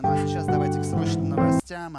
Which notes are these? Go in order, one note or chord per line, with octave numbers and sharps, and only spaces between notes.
G2 D3 G4 G5
G2 D3 F#4 F#5
G#2 E3
C4 C5
E3